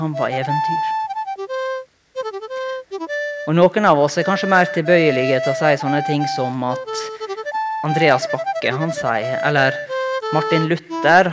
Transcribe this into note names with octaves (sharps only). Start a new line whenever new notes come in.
E5
G5
G5
A5
G5
A5
G5
G4
C5
C5
A4
G4
A4
C5
G4
E4
D5
D5
E5
A5
G5
G5
C5
A4
A4
G4
A4
D5
A5
G5
E5
D5
E5
G5
E5
D5
G4
D5
E5
D5
E5
G5
E5
D5
C5
A4
E4